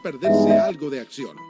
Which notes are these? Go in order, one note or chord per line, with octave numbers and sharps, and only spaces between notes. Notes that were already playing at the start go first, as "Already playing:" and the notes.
G2 E3 G#3 B3 D#4 E5
D5 E5